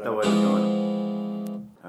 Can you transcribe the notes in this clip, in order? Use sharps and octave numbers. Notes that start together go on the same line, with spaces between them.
E3 F3 G#3 B3 C4 G#4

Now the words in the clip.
está bueno, está próxima- bueno. A